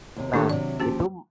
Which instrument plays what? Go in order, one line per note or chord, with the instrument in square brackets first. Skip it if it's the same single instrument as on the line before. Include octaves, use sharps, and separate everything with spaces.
[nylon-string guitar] D#2 C3
[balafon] D#3 D4 [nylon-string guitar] A#3 G4 A4
[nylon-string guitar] C3 F#3 [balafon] D5
[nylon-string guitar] F3 G4 [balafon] A#3 C#4 F#4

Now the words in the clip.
nah itu